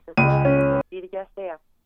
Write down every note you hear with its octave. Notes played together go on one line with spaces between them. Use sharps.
C#2 D#7
C#4